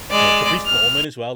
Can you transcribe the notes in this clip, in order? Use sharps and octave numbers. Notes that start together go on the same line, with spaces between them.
G#3 D5
F6